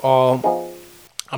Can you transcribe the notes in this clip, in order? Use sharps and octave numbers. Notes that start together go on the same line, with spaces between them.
F3 B3 D#4 G#4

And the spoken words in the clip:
all. I